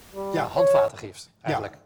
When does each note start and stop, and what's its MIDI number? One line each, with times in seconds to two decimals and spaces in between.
0.15 0.42 55
0.56 0.84 73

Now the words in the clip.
ja. Handvaten geeft, eigenlijk.